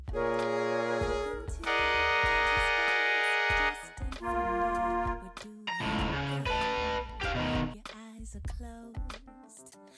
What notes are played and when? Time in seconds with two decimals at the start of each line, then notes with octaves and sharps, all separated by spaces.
0.14 A#2 G#4 A#4 C#5
1.66 G#4 A#4 D5 D#5 F#5
4.20 A#3 F4
5.69 A#5
5.80 C#2 A2
6.12 C#3
6.46 B4 A5
7.21 G4 F5
7.35 B2 D#3